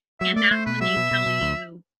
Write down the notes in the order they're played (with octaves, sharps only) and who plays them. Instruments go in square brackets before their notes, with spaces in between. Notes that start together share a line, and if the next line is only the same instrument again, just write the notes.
[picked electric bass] F#3 [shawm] E5
[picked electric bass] A3 [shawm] D5
[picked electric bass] A3 [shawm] C5
[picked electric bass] B2 [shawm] B4
[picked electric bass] F#3 [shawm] E5
[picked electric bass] B2
B2
B2
D2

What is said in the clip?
And that's when they tell you,